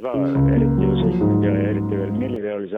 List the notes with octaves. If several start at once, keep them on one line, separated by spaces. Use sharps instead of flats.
C#3
C#2
A#3
F#3
F3
G#2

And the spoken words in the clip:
ka eriti ju sõitnud ja eriti veel neliveolise